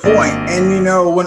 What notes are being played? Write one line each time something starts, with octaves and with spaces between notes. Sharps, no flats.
G#1 G3 A#3 D4 D5 D#5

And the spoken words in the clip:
point. And you know, when